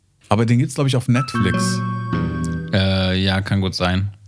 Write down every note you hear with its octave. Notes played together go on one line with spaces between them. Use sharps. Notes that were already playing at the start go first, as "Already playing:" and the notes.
E6
A#2 C#6 G6
F#3
E2 G2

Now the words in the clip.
Aber den gibt es, glaube ich, auf Netflix. Äh, ja, kann gut sein.